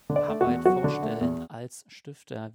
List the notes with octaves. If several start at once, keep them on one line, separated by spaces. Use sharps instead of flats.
D3
D5
A3
F#4
E2
F#3 F#4
D3
A3
E2